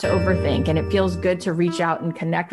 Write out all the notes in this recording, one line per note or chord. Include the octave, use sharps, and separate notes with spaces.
F2 G#2 G4 A#4 D5 E7
E4